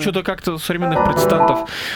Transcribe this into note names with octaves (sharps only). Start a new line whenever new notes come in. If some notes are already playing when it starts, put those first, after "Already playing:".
C4
D#1 D4 B4 A#5
D3 E3 G3
E4 A5 B5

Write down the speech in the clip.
что-то как-то у современных протестантов